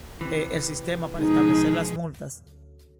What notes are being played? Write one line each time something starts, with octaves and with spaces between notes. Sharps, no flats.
C3 E3
B2 F3 G#3 D#4